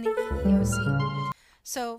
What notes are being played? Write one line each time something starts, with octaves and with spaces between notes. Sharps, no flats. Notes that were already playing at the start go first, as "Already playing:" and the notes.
A4
B4
C#2
G3
A2
F6
C#3
C6
C6